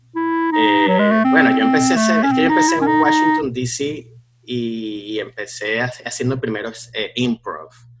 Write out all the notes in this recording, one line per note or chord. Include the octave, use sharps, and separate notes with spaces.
E4
D#4
F#3
G#3
A3
C4
C4
A3
C#4
C4
D#4
E4
C#4
D#4
D#4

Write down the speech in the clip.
eh, bueno, yo empecé a hacer, es que yo empecé en Washington, D.C. y, empecé ha- haciendo primero eh, improv,